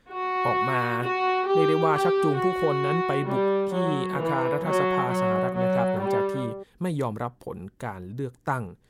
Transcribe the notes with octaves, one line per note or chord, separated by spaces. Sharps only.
F#4
F#4
G4
G4
F#4
G3
F#3
E3
F#3
F#3
F#3
G3